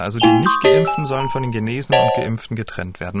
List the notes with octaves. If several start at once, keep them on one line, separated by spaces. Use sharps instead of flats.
A3 E4 G5 G#5 F7 G7
C6 C#6 D#6 G6
G4 C#5 D#5 A5
G#5 E6
A#5
C5 C#5 D#5 F#5 A5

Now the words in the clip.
Also die Nicht-Geimpften sollen von den Genesen und Geimpften getrennt werden.